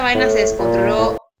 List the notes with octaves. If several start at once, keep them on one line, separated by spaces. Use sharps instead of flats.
A2
A#2
A2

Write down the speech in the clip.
vaina se descontroló,